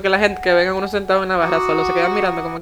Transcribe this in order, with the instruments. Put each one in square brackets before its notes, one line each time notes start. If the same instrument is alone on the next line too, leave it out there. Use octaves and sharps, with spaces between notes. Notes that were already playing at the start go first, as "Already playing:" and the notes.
[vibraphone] F#5 G#5
[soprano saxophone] F#4 [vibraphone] A#5 D6 D#6